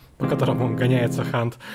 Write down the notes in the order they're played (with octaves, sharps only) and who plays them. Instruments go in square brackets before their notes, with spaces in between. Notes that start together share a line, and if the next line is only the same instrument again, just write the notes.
[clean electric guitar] C3 E3 G#3 C4 F4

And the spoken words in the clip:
по которому гоняется Хант.